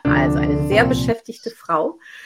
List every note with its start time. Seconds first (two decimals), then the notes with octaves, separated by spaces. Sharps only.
0.05 D2 C3 F3 D4
0.71 C2 A#2 F3 C4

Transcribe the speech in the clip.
Also eine sehr beschäftigte Frau.